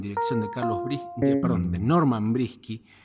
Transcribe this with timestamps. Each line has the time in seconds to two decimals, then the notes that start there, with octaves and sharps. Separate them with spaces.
0.17 A#4
0.62 F4
1.22 C#3
1.43 F2